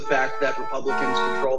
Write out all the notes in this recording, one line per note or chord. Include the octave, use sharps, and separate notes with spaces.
A4
A3 F#4 A#4